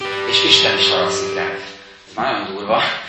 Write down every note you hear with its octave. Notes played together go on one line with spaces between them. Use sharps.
G4 B4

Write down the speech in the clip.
és Isten is haragszik rád. Ez nagyon durva.